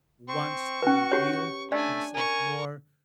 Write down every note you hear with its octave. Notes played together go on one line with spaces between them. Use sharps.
C4 C#6
C#4 F#4 B4
G4 C#5
A3 D4 D5 G#5
A#4 G#5 C#6